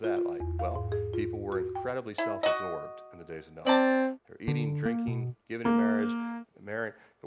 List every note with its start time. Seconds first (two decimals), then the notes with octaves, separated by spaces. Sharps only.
0.04 F4
0.17 F4
0.40 E2
0.59 F5
0.76 G#2
0.92 G#4
1.14 F4
1.52 F#4
1.75 G5
2.18 E4
2.43 F#4 D#5
3.66 C4 D5 A5
4.48 D3
4.85 A#3
5.08 B2
5.65 A#3